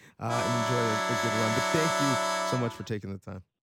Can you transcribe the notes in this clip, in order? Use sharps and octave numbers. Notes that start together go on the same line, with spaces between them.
F#3 D4 E4